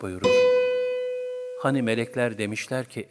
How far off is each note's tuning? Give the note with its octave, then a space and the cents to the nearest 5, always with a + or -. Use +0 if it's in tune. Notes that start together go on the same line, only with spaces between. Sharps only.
B4 +25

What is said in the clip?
buyurur. Hani melekler demişler ki,